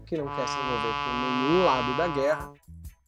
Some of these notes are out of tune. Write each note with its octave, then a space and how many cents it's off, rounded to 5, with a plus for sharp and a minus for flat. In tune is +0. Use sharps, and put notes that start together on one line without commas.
D3 -40